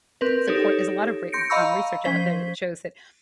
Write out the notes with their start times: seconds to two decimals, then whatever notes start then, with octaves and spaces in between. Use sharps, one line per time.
0.21 C4 A#4 B4
0.47 D#4 G4 A4 C#5
1.32 C6 G6 A#6 C#7 D7
1.50 D#5 F5 A#5 B5 C#6 E6
2.04 F3 C#4 C5 B6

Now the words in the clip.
support there's a lot of um, research out there that shows that